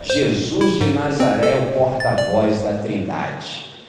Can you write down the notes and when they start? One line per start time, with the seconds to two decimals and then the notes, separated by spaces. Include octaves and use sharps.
0.10 C5
0.61 E4
0.81 G#2
1.20 C4
1.43 A4
2.00 A6
2.18 D5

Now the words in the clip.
Jesus de Nazaré é o porta-voz da Trindade.